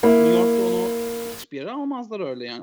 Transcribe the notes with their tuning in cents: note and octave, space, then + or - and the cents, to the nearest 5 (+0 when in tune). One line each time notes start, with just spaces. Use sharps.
A#3 +0 E4 +0